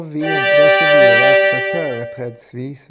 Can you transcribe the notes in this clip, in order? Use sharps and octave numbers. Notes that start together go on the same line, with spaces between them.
G4 D5